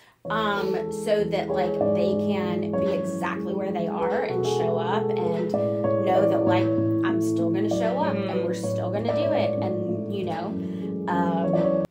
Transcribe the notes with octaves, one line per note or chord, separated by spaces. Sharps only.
E2 C#5
G#3 A4
G#3
E2
G#3 C#5
G#2 D5
G#2
E3
F#2 C#5
E3
G#3
G#3
G#3 B4
A4
B2 F#4
A4
G#4
G#3 G#4
G#3 A4
G#3 B4
A2 D5
A2 C#5
C#5
E3 D5
A2 C#5
A2
A3
A3
F#3 D5
A2 C#5
F#3 B4
A2 C#5
A3
D5
G#2 C#5
D5
G#2
A3
E3
F#2
G#3
F#2
E2 C#5
D5
C#5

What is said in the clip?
Um, so that like they can be exactly where they are and show up and know that like I'm still gonna show up Mm. and we're still gonna do it and you know, um,